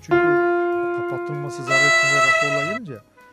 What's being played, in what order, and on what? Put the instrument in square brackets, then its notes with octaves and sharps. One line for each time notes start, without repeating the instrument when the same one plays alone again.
[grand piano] F4
[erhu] E5